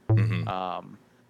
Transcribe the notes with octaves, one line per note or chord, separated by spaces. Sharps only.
A2